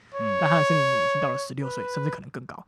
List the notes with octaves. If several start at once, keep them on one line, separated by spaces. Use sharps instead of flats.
C#5
B4